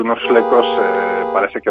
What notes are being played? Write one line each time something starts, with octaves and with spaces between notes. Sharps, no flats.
A#3 G4 G#4 B4